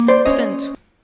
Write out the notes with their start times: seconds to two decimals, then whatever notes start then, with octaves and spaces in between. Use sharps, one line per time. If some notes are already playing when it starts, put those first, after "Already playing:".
Already playing: A#3
0.08 C5 D5
0.26 C#4 C#5 D#5